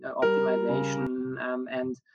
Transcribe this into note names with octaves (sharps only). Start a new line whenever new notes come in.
G3 A#4
C#3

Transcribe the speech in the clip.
uh, optimization um, and